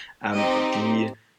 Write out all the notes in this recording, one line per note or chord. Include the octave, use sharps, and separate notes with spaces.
C4 D#4 G4 D#5